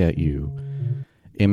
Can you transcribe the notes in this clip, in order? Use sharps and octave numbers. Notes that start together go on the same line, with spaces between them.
C#3
A#2